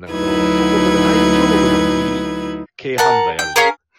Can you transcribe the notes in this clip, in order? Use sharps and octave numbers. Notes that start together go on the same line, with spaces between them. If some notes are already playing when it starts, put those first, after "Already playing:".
D2 F#3 D#4 E4 B4 G#6
A#4 F#5 A5
G5
C#4 F4 G#4 A#4